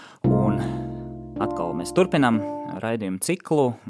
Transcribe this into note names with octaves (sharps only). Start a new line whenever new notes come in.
C2 A3 D#4 F4
D4 F4
D4